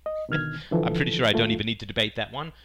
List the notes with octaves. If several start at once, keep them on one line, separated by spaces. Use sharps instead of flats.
D#5
B2 D3 D#3 F6 G#6
D3 E3 F3 A4
D#2 A3 F4